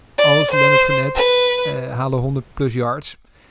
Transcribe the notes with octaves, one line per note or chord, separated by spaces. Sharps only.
D5
C5
B4